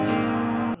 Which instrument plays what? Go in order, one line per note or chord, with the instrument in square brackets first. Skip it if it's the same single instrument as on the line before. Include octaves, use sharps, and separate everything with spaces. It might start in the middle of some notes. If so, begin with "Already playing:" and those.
Already playing: [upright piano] A#1 G#2 D#3 G#3 C4
[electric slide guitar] A#3